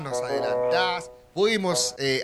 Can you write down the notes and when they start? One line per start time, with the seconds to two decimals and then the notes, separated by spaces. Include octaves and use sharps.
0.11 B2
0.29 C#3
0.38 B2
1.71 B2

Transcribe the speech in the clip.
nos adelantás. Pudimos eh,